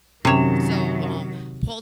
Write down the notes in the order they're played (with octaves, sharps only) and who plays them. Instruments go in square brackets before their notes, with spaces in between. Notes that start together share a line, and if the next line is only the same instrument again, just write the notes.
[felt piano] F#2 E7 [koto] C3 C#5 [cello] D#3 F#3